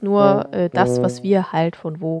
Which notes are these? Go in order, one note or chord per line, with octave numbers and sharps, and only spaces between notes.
C#3
B2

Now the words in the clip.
nur äh, das, was wir halt von wo